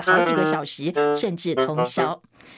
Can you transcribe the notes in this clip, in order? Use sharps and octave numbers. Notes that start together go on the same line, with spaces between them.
F#3
F3
E3
D#3
D3
C3
B2
C3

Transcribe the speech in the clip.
好几个小时，甚至通宵。